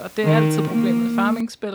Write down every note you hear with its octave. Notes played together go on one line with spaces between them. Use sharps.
D#3
A#3